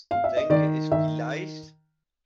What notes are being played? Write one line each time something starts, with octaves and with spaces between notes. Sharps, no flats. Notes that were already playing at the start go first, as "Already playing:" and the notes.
F5
E5
D#5
D#3 D5
D#3 E5